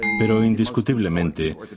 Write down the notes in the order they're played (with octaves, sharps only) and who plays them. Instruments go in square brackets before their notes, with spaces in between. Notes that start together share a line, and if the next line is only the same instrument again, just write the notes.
[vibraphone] G#3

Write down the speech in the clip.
pero indiscutiblemente